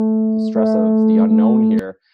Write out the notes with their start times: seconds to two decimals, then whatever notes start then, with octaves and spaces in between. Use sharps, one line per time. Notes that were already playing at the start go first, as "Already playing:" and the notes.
Already playing: A3
0.55 A3
1.30 A3